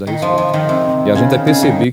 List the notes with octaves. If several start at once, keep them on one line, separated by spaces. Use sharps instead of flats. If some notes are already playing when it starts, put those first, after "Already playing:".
D#3
F3
F3
D#3
C3
C#3
D#3
C#3
D#3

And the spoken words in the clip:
a respeito. E a gente vai perceber